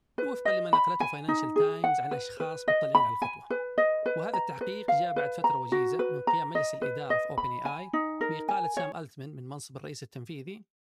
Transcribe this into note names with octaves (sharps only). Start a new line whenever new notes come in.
B4
D#5
B5
G#5
D#4
G#4
F#5
B4
B4
D#5
B5
G#5
B4
D#5
B4
A#5
B4
F5
B4
A#5
F#4
B4
A#5
D#5
B4
D#5
B5
G#5
D#4
A#4
G#5
C#5